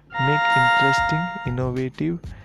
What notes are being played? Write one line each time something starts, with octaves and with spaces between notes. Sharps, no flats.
F5 A#5